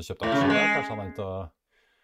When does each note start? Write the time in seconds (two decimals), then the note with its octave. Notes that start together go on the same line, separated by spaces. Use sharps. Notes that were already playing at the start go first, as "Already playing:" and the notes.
0.23 A2
0.32 C#3
0.41 F#2
0.50 G#3